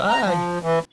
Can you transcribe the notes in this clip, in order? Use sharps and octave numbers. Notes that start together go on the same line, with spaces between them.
A#5
F3
E3